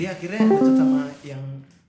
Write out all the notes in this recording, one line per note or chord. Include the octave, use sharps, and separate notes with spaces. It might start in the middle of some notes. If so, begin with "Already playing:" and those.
A3
G4
C4